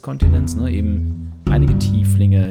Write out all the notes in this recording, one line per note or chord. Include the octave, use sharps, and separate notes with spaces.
E2
C#2
G2